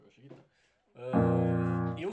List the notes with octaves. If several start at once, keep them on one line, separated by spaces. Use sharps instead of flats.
F2 A#2